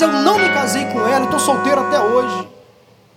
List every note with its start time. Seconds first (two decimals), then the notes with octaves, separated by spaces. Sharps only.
0.01 G#3
0.34 G#2 F#3 F#5
0.95 F#4 B4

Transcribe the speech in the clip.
eu não me casei com ela, eu estou solteiro até hoje.